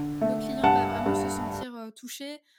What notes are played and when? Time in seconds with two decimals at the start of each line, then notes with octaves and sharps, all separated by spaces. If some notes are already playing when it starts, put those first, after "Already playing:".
Already playing: D3
0.21 A3
0.63 G2 F#5 A5
1.06 G2